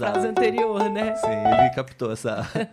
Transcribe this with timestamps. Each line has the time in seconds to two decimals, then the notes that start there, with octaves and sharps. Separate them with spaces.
0.14 F#4
0.36 F#4
0.58 A4
0.80 A4
1.02 E5
1.23 A4 E5
1.45 F#5
1.52 E5
1.59 F#5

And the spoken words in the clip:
na frase anterior, né? Sim, ele captou essa